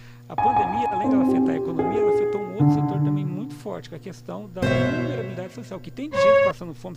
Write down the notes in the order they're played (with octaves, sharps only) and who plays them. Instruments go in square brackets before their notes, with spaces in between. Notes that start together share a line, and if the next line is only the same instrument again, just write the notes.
[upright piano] G#5
G#5
C4
G4
G#4
D3
[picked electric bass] B2 [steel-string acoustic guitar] C5 C#5 E5
[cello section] C#5